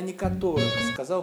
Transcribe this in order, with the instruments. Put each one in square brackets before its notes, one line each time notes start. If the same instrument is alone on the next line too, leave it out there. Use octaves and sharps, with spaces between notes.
[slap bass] F#2 F#3
[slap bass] A#2 A#3 [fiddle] C#5
[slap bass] A#3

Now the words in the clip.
некаторых сказаў